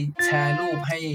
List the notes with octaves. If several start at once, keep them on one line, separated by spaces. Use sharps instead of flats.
F4 A6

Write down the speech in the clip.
แชร์รูปให้